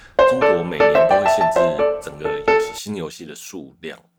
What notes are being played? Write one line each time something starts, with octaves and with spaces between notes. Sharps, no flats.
C5
A4 D5
A4 D5
C5 E5
D5 G5
E5 A5
E5 A5
C5 E5
A4 D5
A4
A4